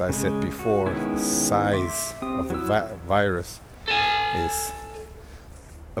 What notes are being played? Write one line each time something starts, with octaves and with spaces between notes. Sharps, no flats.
C#3 G#3
F#4
D#3 G#3 B3 C#4 E4
E5 C6 D6
C4 G4 D#6
F#3 E4 E6
A4 G#5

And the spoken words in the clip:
I said before, the size of the vi- virus is a